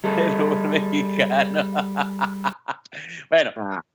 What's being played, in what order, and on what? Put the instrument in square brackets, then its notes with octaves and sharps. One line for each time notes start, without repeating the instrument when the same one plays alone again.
[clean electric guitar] G3 G#4 A4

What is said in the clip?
El Uber mexicano. bueno, ah.